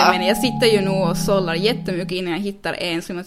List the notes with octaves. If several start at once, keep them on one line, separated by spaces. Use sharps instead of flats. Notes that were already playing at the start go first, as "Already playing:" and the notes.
Already playing: A3 F#5 G#5
F#3
A3
D3
A#3
E3
G3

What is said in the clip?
jag menar, jag sitter ju nu och sållar jättemycket innan jag hittar en som jag